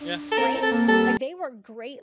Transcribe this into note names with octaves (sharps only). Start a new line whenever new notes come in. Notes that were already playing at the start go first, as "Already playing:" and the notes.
Already playing: D4
A4
C4 A#4
C4
A4
A#3
G3 A4